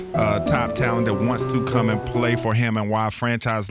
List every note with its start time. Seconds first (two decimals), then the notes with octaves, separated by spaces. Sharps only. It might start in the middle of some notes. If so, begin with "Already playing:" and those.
Already playing: F#3
0.14 E2 E5
0.46 A2 D5
0.67 D5
0.78 F#3 B4
0.87 C5
1.09 C3
1.40 C3
1.72 B2 B4
1.93 F#4
2.04 B2
2.14 E4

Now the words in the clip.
uh, top talent that wants to come and play for him, and why a franchise